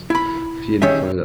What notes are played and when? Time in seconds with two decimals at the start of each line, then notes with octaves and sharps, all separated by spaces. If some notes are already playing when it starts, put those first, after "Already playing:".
0.10 E4 B5
0.82 D#3 C#4 G4 G#4 E5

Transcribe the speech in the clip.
ist auf jeden Fall